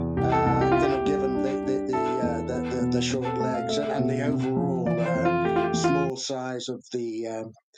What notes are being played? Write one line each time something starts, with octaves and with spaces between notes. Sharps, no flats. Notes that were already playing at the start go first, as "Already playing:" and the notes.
Already playing: E2 C3
C2 G4
A4
C2 A4
G4
E4 F4
G4
G3
D4
D4
E4 A4
E2
B3
B2
C4
A4
A3 A4
F5
A3 E5
B2
C3
F3
E3 D5
C5
F2
F4
A3 G4
F4
G4
E3
F4